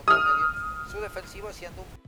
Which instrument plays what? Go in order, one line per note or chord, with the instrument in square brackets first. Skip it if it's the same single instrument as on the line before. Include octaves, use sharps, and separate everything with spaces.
[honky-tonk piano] D#6 F6